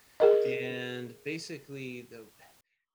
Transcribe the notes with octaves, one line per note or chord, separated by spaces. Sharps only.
G#4 A#4 D#5